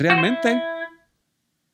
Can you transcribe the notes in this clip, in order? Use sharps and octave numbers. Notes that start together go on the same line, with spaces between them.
F#4
C5
E4